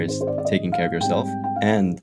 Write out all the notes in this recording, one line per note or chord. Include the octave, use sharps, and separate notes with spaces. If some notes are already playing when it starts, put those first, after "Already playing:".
Already playing: G#2 D#3 G#3 C4
C5
C5
D5
D5
D#5
F5
G#2 G3 C4 G5
G5
F5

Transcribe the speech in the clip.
is taking care of yourself and